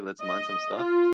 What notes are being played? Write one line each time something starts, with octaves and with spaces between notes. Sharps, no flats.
D#5
F4